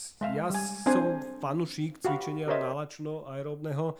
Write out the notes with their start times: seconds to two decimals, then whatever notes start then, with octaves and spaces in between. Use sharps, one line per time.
0.21 G#3 E5 F5
0.50 G3 G#5
0.86 C4 D4 G#4 C5 G#5
2.05 F#4 G4 F5 B5
2.47 G4 A#4 C5 C#5 D#5 E5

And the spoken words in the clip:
ja som fanušík cvičenia nálačno aerobného.